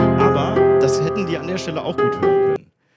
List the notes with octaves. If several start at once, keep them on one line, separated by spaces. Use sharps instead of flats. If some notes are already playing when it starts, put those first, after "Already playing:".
Already playing: F2 C3 F3 G#3 G#4
G#4
G4
G#4
G4